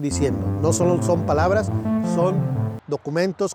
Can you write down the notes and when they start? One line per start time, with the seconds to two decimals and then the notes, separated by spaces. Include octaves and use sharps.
0.11 F2
0.28 G2
0.46 G2
0.63 A2
0.80 C3
0.98 A2
1.15 G2
1.33 F2
1.51 G2
1.68 A2
1.85 A3
2.03 F3
2.21 D3
2.38 C3
2.55 A2